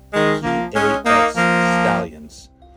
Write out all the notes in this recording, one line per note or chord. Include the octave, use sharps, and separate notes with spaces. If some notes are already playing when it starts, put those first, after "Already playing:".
D#3 G#3
F3 A#3
G#3 C#4
A#3 D#4
F3 A#3